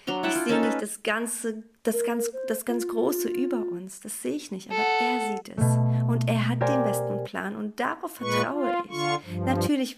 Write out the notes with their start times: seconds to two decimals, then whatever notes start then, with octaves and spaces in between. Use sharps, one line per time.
0.07 F#3 D4 A#5 C6
0.23 E4 F#5 G5 A5
0.35 F4
0.49 C#4 D#4 A4
0.63 B4
1.93 A#4
2.33 C5
2.67 F4
4.72 A4 F#5
5.57 B2 A3
6.61 G4 A#4 C5 D5 G#5
8.21 A#2 G#3 B4 C#6
8.51 F4
8.90 D3 F4 C#6
9.25 G2 F3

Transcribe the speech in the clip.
Ich sehe nicht das ganze, das ganz, das ganz Große über uns. Das sehe ich nicht, aber er sieht es. Und er hat den besten Plan und darauf vertraue ich. Natürlich